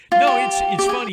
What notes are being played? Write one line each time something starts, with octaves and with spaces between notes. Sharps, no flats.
F4
G4
G4
G#4